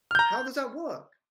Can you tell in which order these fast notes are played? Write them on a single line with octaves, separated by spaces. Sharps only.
F6 G6 A#5